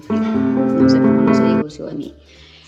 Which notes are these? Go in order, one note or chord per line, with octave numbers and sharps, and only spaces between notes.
A3
C3
C4
C3
A3
A3